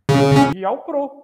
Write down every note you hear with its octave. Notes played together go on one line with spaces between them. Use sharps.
C#3
C#4